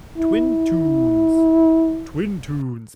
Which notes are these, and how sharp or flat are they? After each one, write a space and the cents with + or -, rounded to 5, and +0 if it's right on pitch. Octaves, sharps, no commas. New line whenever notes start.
E4 -25